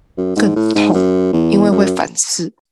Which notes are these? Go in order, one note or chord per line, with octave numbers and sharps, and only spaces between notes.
F#2
G#2
A2
G#2
F#2
E2
F#2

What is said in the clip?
更痛，因为会反思，